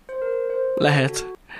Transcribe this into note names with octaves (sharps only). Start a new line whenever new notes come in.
C5
A#4
C5
A4
F#4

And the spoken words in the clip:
Lehet.